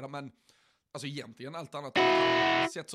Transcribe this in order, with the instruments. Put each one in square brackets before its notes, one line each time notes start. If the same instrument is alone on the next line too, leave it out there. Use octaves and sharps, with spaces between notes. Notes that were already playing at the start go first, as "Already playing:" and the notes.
[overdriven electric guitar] E4 F#4